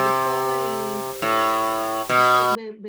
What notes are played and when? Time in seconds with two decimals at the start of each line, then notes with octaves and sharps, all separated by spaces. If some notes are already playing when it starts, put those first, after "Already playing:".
Already playing: C3
1.22 A2
2.09 B2